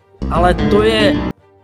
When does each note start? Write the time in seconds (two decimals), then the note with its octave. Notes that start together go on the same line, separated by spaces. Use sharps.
0.22 C2
0.35 A#1 A2
0.58 C#2 G#2 D3
0.79 A2
0.99 F1 B2 D4
1.14 B1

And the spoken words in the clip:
ale to je...